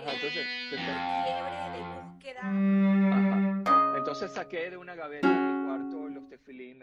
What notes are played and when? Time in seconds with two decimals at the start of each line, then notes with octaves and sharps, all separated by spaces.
0.09 B3
0.77 F2
2.41 G3
3.66 C#3 D#5
5.23 C#4 F#4 G#4